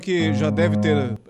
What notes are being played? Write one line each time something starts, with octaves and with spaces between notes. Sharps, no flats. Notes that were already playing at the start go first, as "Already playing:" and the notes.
G#2
G#2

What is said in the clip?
que já deve ter